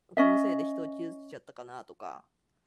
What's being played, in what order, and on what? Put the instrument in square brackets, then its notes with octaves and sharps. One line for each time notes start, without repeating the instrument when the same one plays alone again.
[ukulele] C#4 D#5 E5